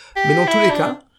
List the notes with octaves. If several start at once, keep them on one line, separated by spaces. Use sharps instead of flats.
G4
E4
D4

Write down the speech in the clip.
Mais dans tous les cas,